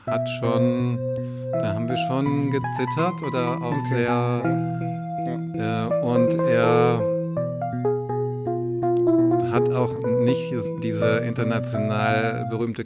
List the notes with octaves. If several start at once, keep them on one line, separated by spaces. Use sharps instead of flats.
B2 E5
B2 C5
B2
B2
E3 E5
E3 F5
B2 B5
B2 G#5
A5
B5
E3 C6
B5
E3
B5
B2 A5
B2 G#5
E3 F5
E3
E3
E3
E3 D5
C5
E3
C5
E3 A4
E3 C5
B2 D5
F5
B2
G#4
B2 G#4
B2 F4
B2 F4
E4
B2
F4
B2 G#4
A4
B2
B4
E3 B4
E3
B2 D5
B2
B2 E5
F5
B2
F5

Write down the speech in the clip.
hat schon da haben wir schon gezittert oder auch okay. sehr. Ja. Äh, und er hat auch nicht diese international berühmte